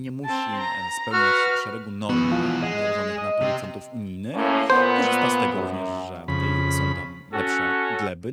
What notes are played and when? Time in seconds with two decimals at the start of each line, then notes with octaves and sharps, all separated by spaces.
0.25 C4 A5
0.59 A#5
1.13 F#4 B4 F6
2.10 E2 B3 F#4
2.32 F3
2.62 G#3 D#5
3.18 D#5
3.41 C3 C4
4.34 A2 A#3 C#4
4.70 A#2 B3 C5
5.53 F#2
6.28 F2 C#3 B5
7.32 C#4 F#4 A4